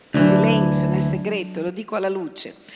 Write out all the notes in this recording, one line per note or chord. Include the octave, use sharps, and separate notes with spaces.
D2 E3 F#3 D4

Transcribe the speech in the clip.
in silenzio, nel segreto, lo dico alla luce.